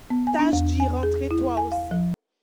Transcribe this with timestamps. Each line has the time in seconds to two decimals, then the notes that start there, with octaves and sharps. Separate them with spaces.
0.10 B3
0.27 G#5
0.39 D4
0.53 E2
0.80 G#5
1.03 G#4
1.31 E4
1.57 G#5
1.72 F5
1.91 F3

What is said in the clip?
Tâche d'y rentrer toi aussi.